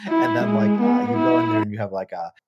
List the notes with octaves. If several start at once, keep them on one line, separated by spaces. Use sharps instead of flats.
E4
G#3
B3
E4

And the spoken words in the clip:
and then like uh, you go in there and you have like a